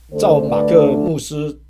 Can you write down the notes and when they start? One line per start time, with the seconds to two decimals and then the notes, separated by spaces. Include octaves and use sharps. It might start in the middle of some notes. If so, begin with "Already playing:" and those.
0.12 D2 D3 A3 D4 A4 C5
0.50 B4 D5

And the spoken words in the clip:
照马克牧师